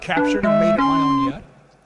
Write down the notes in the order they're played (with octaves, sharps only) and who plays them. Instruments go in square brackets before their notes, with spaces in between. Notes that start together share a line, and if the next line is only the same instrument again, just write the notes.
[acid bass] D4 [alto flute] B4
[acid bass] G#3 [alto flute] E5
[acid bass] C#4 [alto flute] C6